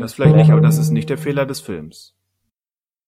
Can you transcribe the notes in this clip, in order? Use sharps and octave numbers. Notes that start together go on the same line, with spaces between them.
D#3